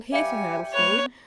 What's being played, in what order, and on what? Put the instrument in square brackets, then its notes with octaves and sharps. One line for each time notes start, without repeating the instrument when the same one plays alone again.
[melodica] G3 G4 G#5 [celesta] E5 F5 C#7
[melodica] B4 [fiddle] C#5 [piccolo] F7